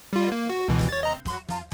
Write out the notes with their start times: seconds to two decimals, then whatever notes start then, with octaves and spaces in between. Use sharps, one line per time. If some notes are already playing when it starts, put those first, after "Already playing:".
0.13 G3 F4
0.32 A#3
0.50 F#4
0.68 C#2 B2 E3
0.89 C#5 A6
1.03 D#5 A#5